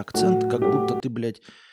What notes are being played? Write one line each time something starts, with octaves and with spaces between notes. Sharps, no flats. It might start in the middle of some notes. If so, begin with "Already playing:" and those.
A2 F#3 A3 F#4
A2 F#3 A3 G4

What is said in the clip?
акцент, как будто ты, блядь,